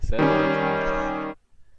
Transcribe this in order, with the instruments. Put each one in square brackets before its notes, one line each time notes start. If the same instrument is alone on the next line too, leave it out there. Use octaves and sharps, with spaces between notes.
[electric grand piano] D#3 G3 C#4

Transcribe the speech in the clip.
Você é louco, Pra mano. caralho.